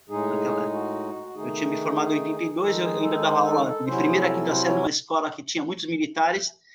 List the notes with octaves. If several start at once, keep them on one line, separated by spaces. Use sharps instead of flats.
A2 G#3 D#4 G#4
F#4
F#4
D#3 A3 D#4 G#4
D#3 G#3 D#4 A4
G#4
A4
A4
C5
A4
A4
C3 F#3 C#4 E4 C5
G#4
A4
C5
C#5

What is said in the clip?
naquela época. Eu tinha me formado em 82, eu ainda dava aula de primeira a quinta série numa escola que tinha muitos militares,